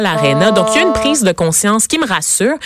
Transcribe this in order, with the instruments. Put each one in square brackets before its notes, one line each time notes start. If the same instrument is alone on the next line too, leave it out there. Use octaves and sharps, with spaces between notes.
[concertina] A3